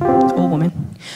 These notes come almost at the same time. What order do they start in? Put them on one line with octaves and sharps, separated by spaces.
F4 G4 C4